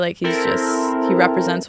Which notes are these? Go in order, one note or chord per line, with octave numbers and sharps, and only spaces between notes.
C4 E4 A4 A#4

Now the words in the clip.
like he's just he represents